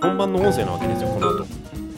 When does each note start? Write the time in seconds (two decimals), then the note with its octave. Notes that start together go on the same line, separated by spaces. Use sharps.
0.02 C#4 A#4 C6 E6
0.41 G#2 C3 F3 G4 B4 G5 G#5
0.80 A2 F#3 B3 F4 C#5
1.01 C5
1.22 F4 G4 G#4 D#6 E6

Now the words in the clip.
本番の音声なわけですよこの後。